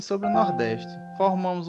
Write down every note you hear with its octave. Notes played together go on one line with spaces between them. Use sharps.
F5
F3 G5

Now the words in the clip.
sobre o Nordeste? Formamos